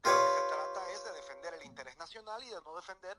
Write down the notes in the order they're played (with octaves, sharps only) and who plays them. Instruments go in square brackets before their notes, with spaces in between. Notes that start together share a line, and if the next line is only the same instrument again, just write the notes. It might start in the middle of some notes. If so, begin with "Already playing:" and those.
[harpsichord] F4 G4 B4 C#5 D5